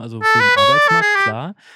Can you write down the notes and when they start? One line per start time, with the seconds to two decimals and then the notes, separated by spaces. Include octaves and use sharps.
0.23 A4
0.40 B4
0.57 C#5
0.76 D5
0.88 A4
1.01 G#4
1.15 G4